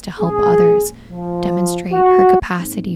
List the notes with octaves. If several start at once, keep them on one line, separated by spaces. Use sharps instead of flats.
G#4
F3
F#4